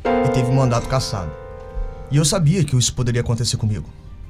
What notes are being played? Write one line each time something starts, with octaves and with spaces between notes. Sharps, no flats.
B3 A4 A#4 C5 F5 G5